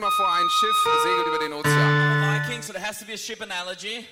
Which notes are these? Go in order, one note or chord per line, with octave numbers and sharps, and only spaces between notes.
D#6
A#4
D3 A6